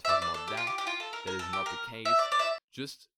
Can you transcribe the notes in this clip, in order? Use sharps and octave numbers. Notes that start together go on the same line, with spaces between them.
E5
D5
D5
A4
G4
F4
G4
G4
F4
A4
A#4
A#4
A4
G4
A#4
E5
D5
D5
E5